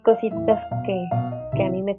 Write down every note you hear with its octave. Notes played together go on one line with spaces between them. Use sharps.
F5
A2 E3 E5
F5
B2 F5
F#5
B2 F5
D#5
C3 E3 E5